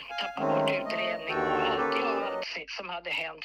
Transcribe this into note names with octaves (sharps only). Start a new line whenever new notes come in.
F5 G#5
D#3 F#3 G#3 A3 C4 C#4
A3 D#5
D#2 D3 D#3 F#4 A4 G5
A#3 C#4 G4 A4 B4
F#3 D#5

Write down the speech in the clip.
tappa bort utredning och allt, ja, allt som hade hänt.